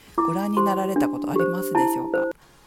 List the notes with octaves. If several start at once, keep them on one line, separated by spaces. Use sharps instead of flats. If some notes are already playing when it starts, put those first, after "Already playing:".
E4 D6
G4 C5 C6
D4
G4 C5
E4 A5
C5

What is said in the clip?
ご覧になられたことありますでしょうか？